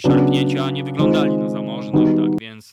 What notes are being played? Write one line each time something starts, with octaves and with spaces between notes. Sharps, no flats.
C#3 F#3 B3 D4
D#3 G#3 C4 F4
D#3 G3 B3 D#4 F#4